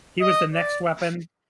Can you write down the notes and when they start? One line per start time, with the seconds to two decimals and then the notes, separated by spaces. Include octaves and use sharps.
0.21 D#5
0.54 D5